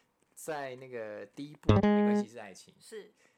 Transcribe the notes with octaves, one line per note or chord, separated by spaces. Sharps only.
G#2
G3
G#3